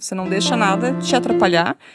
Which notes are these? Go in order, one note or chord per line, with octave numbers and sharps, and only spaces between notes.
F3 E4
D4
E4
F4
F4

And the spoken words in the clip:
Você não deixa nada te atrapalhar.